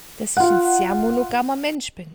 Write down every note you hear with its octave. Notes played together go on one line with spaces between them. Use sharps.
F4 F#5